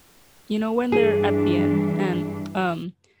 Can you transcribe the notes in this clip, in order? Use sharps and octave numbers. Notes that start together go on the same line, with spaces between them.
G2 E3 D4 G#4